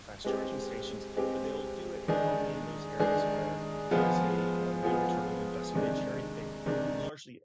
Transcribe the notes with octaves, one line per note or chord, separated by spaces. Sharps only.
G#3 C4 G4
G#3 C4 G4
D#3 G#3 D4 G#4
D#3 G#3 D4 G#4
F3 G#3 B3 F4 G#4
F3 G#3 B3 F4 G#4
C3 D#3 G#3 D4
C3 D#3 G#3 D4